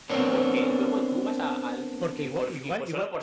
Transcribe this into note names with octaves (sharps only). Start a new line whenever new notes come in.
B3 C4 D4 A#4 C5 C#5